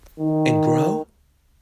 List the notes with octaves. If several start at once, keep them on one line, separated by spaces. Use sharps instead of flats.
D#3